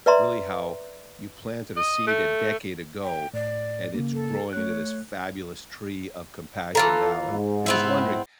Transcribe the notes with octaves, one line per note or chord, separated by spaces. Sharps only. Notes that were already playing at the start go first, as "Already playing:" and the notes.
B4 D5 E5 A#5 C6
D#5
A3
G5
A2 D5
C#3 A#3
A4
A3 C#5 F#6
E3 F4 A4 A#5
G#2
B3 C4 E4